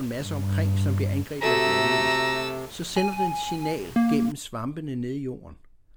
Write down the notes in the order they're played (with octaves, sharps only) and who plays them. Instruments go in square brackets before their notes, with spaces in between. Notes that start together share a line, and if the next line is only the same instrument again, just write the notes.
[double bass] G2
[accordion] C3 [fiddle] A3 E6 [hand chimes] F#4 A4 B6 [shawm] A#5
[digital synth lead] G#5
A#3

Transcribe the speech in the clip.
en masse omkring, som bliver angrebet af bladlus, så sender den et signal gennem svampene ned i jorden,